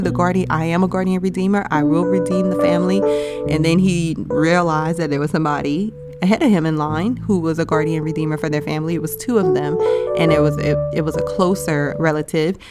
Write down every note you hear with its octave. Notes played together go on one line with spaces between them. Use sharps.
B1 B2 B3
D4
B4
D5
D5
B4
A4
D2 D3
B4
A1 A2 E3
A4
F#4
A4
A4
B4
D5
D2 D3 D5
B4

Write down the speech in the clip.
the guardian. I am a guardian redeemer. I will redeem the family. And then he realized that there was somebody ahead of him in line who was a guardian redeemer for their family. It was two of them, and it was it, it was a closer relative.